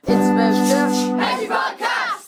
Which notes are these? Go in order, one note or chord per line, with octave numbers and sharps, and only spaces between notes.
G3 B3 D4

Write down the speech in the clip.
It's about the History Podcast.